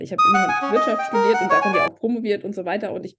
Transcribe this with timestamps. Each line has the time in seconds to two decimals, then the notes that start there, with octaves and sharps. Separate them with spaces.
0.19 D#6
0.34 F#5
0.49 G#5
0.62 C#4
0.76 D#5
0.99 G5
1.14 A#4
1.34 F#5
1.50 C#5
1.62 G#5
1.73 D5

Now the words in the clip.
Ich habe nur Wirtschaft studiert und darin ja auch promoviert und so weiter und ich